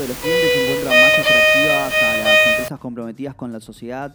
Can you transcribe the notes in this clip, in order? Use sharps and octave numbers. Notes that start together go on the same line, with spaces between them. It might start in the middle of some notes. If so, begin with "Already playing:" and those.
B4
D#5
D#5
D#5
D#5